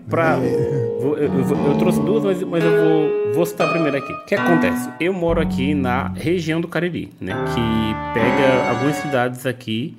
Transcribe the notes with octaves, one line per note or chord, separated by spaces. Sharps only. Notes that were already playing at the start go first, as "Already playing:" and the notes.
F2 F3
G#2 A#4
D#2 C#3 F#3
D#2 E3 A3 A#3
D3 C#5
G#3
D#5
B2
F#1 F#3
D#2 C3 D#3 D4 G4
C#3 G3 G#3 C4 F#4 C#5 F#5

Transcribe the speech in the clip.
Pra, Ai, ai. Vou- eu, eu trouxe duas, mas, mas eu vou, vou citar primeiro aqui. O que acontece? Eu moro aqui na região do Cariri, né? Que pega algumas cidades aqui.